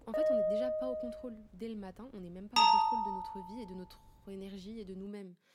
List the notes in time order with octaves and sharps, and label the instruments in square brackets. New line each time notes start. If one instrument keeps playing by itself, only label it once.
[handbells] D#5
[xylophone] A5 A#5 D#6